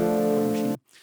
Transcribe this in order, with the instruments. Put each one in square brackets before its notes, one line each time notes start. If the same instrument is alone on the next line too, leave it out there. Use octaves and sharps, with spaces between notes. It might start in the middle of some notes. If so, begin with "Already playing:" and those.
Already playing: [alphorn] D3 [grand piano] F3 A3 D4